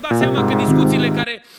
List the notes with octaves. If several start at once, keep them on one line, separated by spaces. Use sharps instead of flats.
A#2
C3 G3 C4 F4 A#4
G#2
G#2
D#3 G#3 C4 F4
G#2